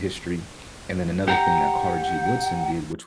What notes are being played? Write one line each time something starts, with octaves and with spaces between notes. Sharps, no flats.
G4 F#5 A#5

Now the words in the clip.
History. And then another thing that Carter G. Woodson did, which